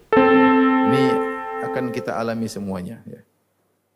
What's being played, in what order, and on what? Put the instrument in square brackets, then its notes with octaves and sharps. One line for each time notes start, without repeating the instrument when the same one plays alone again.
[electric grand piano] C4 A4